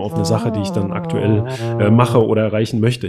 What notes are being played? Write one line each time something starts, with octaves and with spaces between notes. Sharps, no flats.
E3
A#3
A3
G3
F3
F3
E3
C3
A#2
C3
A#2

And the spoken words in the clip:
auf eine Sache, die ich dann aktuell äh, mache oder erreichen möchte.